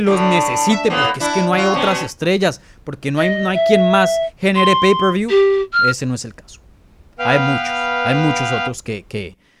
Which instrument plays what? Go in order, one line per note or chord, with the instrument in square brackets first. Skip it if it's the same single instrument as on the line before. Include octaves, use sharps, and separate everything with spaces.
[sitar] A2 D3
E5
A2 A#3 B3
D4 E4
F#3 F4
B2 C#4
[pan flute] D#5
E5
C6
G4
F6
[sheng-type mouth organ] B3 B4 F5 G5 F6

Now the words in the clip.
los necesite porque es que no hay otras estrellas, porque no hay, no hay quien más genere pay-per-view, ese no es el caso. Hay muchos, hay muchos otros que, que,